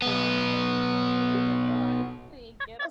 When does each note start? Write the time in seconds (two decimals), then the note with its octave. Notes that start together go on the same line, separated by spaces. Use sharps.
0.02 B1 B3